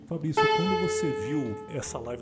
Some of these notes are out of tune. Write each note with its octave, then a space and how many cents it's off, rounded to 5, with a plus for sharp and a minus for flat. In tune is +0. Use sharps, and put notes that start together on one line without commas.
A4 -30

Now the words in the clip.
Fabrício, quando você viu essa live